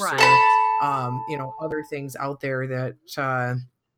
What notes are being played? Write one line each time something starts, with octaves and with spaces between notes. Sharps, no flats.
A4 A5 B5